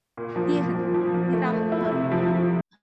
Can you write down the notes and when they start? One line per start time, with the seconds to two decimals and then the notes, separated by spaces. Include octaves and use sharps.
0.17 A#2
0.36 F3
0.56 A#2
0.75 F3
0.94 F3
1.14 F3
1.33 A3
1.53 A3
1.72 E4
1.92 C3
2.12 F3
2.30 F3